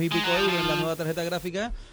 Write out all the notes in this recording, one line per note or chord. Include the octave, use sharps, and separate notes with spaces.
G#3
F#3
F3
F3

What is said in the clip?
y pico euros en la nueva tarjeta gráfica,